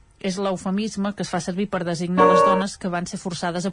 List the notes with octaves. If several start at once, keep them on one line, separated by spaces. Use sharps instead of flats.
D4 A#4 C#5